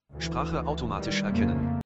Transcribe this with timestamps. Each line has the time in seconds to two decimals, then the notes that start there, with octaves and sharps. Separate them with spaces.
0.12 D2 E3
0.95 D#3 E3 G3
1.29 F2 C#3 A3 A#3